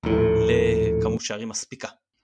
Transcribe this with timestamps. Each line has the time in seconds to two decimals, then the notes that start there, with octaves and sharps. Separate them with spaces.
0.03 D#1 A#1 A2